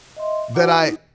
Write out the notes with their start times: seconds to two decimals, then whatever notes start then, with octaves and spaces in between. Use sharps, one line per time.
0.17 D#5 E5 C6
0.55 D#4 F#4 D5 F#5 A#5 D6
0.77 D#4 E4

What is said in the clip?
that I